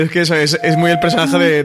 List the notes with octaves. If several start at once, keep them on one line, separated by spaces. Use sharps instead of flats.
F5
C#4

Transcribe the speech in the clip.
es que eso es, es muy el personaje de,